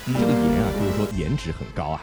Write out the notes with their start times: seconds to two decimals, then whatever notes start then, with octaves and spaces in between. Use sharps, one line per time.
0.08 B3
0.15 G3 A#3
0.74 G#3